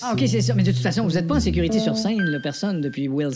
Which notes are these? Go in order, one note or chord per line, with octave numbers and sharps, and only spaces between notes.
B2
E3
D#2
A3
G6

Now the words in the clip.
Ah, OK, c'est ça. Mais de toute façon, vous n'êtes pas en sécurité sur scène, là, personne, depuis Will